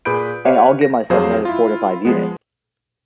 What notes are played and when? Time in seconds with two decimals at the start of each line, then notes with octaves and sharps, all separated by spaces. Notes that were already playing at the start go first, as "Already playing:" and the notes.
0.05 A#2 G#4 B4 B5 G6 D7
0.45 G4 B4 C#5 F5
0.81 A#6
1.10 F2 F#3 G#4 C5 F5
1.45 E4 F4
2.05 F3 G#3 B3